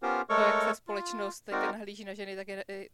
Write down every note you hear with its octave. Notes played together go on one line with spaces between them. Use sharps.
B3 C#4 F4 G4 A#4 C5
G#3 A3 A4 A#4 C#5 C#6
F4
G#3 C4 D#4 F#4 A#4 D5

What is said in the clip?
to, jak ta společnost teďka nahlíží na ženy, tak je